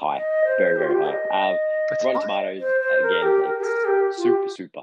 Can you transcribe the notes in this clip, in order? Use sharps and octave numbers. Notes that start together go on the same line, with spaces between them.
D#5
C5
G4
F4
G4
D#5
C5
C5
A#4
G4
A#4
G4
A#4
G4
F4
G4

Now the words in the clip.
high. It's very, very high. Um, Rotten high. Tomatoes, again, it's super, super